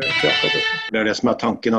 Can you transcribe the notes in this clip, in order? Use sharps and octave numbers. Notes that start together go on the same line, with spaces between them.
E5
E4
F#5
A4